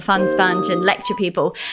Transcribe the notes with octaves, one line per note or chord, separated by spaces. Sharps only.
D#2 C5
D#6
B5